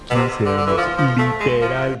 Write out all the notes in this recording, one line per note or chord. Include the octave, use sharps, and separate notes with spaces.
B2
C3
D3
D3
E3
F3
F3
A3
G#3
F3
F3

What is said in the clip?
15 años, literal